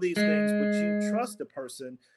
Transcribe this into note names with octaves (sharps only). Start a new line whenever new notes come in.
G#3